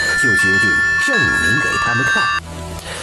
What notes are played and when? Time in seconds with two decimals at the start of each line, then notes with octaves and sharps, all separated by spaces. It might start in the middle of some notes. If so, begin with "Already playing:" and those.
Already playing: A6
0.09 F6
0.24 F6
0.39 C#6
0.53 C#6 A6
0.68 F6
0.83 F6
0.98 C#6
1.13 C#6 G#6
1.28 F6
1.43 F6 G#6
1.58 C#6
1.72 D6
1.87 G6
2.02 G6
2.17 D6